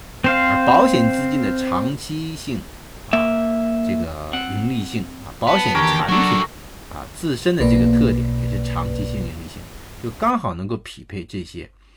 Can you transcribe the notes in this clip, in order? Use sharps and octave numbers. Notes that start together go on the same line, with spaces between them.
C4 C5 F5
A#3 E5
C4 F#5
B3 A5
D#2 D3 E3 G4 A#4 C#5
F#3 D4 F#4 A4 C#6
B1 B2 A#3 B4 D5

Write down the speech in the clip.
而保险资金的长期性啊，这个盈利性啊，保险产品啊自身的这个特点也是长期性盈利性，就刚好能够匹配这些